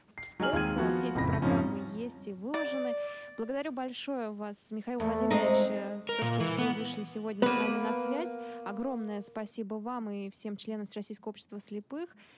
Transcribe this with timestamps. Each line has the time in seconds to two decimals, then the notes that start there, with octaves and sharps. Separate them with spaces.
0.18 C7
0.40 F#3 D#4 G#4 G#5 F6 F#7
0.53 D#2 G#3 C4 F6 G#6 D#7
0.76 F3 B3 F#4
1.14 F#1 F2 A2 B5 A#6
1.42 F2 G#2 C3 F3 C#4
2.54 D5
5.00 E2 A3
5.30 G#3 C4 D#4
6.09 A#4
6.22 A#2
6.40 E3
6.59 B3
7.42 A#3 B3 B4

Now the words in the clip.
Псков. А, все эти программы есть и выложены. Благодарю большое вас, Михаил Владимирович, э, то, что вы вышли сегодня с нами на связь. Огромное спасибо вам и всем членам Всероссийского общества слепых.